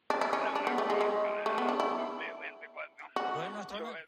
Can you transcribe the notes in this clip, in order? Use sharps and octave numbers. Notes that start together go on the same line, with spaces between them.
D4
E4
C#4
D4
B3
A3
G#3
G#3
A3
B3
D4
E4
F#4